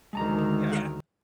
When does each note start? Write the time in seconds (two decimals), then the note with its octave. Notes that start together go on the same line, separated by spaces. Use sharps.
0.13 D2 D#3 G#3 A5 A#5